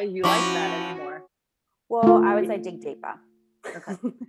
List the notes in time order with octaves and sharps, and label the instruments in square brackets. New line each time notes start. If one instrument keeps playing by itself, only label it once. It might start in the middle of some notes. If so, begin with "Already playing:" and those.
[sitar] F3 E4 [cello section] C#4 F#4 [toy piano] C#6 D6
[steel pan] A3 F4